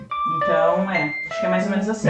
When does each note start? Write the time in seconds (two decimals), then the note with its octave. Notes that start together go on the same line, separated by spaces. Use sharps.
0.11 D6
0.41 D5
0.95 C7
1.31 E5
1.62 G#3